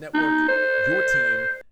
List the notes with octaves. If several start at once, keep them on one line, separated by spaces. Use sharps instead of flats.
D#4
C5